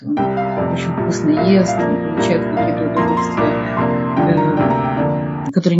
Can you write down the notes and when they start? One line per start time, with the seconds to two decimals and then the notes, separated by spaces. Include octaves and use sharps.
0.17 C2 C3 G3 G5
0.37 F5
0.57 F1 F2 C3 D5
0.97 A#1 A#2 G3
1.37 C2 A#2 G3 F5
1.57 D5
1.68 F5
1.77 F2 F3 A#3 D5
2.17 C2 A#2 G3 A#3 D4
2.57 C2 A#2 F3 D4 F5
2.77 D5
2.97 F2 F3 A#3 C6
3.08 A#5
3.17 C6
3.37 C2 A#2 F3 A#3 D4 D6
3.77 F2 C3 A#3 D4 C6
4.17 G2 D3 F3 D4 G5
4.37 A#5
4.57 D2 C3 A#3 D4 G5
4.70 A#5
4.84 G5
4.97 F2 D3 A#3 D4